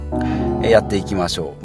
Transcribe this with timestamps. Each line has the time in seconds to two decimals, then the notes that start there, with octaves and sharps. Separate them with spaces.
0.12 B2 D#4
0.31 C#2
0.41 F4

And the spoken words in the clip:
やっていきましょう。